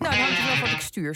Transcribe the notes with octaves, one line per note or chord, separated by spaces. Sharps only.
G#3
F#3
F3
D#3
C#3
D#3